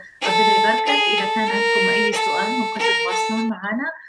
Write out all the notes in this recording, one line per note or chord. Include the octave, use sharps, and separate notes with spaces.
A4
G#4
A4
A#4
A4
A#4
A4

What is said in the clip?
ربنا يباركك. إذا كان عندكم أي سؤال ممكن تتواصلون معنا.